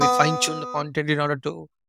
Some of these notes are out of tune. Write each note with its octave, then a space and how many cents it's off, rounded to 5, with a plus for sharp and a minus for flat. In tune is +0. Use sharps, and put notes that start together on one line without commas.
B3 +15